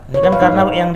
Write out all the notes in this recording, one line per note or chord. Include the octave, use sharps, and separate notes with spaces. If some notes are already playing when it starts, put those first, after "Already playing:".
C#5
B4
F5
D#4